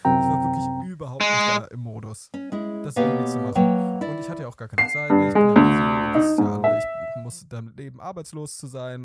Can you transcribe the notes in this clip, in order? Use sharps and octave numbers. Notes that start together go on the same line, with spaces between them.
C2 F#2 C3 C4 G5 A#5
G#3
C#4
G#3 C#4 E4
B2 A#3 G4 B4 C#5 F5
F#3 A#3 B4 C#5 G5
E4 D5
C7
G2
G#3
D2
D#4
G#2
E5